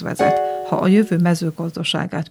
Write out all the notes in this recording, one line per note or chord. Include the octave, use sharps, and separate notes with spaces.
F#4 G#4 D5 F#5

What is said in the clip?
vezet. Ha a jövő mezőgazdaságát